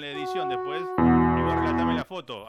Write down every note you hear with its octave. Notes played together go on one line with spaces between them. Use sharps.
F#4
E2 B2